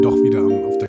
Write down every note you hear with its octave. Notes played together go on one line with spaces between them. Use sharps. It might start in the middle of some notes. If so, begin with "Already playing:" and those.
Already playing: A#3 D4 G4
E4 G4 A#4 D5 F5